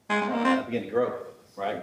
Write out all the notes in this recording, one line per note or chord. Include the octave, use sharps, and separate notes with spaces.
G#3
G#3
C4
A#3
C4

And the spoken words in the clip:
uh, I began to grow, right?